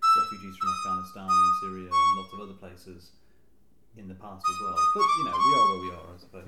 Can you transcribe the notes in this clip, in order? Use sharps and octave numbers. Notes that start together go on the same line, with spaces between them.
E6
E6
D#6
D#6
C#6
D#6
D#6
C#6
D6
C6
C#6